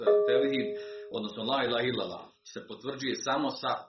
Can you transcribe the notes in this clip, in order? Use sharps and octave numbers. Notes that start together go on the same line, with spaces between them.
G#4 D#5